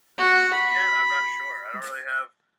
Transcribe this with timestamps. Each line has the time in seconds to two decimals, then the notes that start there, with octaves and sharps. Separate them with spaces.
0.18 F#4
0.53 B5